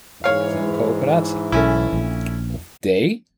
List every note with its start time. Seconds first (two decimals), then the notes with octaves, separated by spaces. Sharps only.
0.24 G#2 E3 C#5 F5
1.52 B1 A3 C#4 E4
1.93 A#1